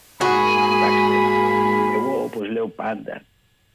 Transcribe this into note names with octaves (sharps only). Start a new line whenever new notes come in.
G#2 A#3 F#4 G#4 B5